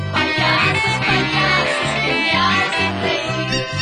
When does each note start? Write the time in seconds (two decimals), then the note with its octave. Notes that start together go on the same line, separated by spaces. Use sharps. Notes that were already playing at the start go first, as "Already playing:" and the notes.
0.17 D#4
0.58 D#3
0.75 A4
1.02 D#3
1.48 F#4
1.65 C3
1.96 A4
2.10 E4
2.35 C6
2.50 G3
2.73 E4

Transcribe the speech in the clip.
Payasos, payasos que me hacen reír.